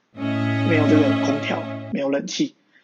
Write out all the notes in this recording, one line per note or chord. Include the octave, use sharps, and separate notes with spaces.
A2 C#4 D#5 E5